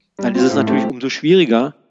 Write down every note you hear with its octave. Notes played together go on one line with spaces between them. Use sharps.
G3
C4 F4
A2
A3 C4 G4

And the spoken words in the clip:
Dann ist es natürlich umso schwieriger,